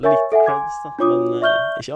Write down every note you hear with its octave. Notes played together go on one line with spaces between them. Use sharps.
A#4 C#5 E5 G#5 C#6 A6
A4 E5 F#5 G#5
G#5 C6 D6 G#6
D4 F4 C#5 D6 D#6
D5 E5 C#6 F6 G6 G7